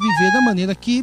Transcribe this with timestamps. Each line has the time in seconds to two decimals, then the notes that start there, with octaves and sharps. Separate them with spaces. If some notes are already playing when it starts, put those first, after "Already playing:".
0.01 D6
0.09 A#5
0.17 G#5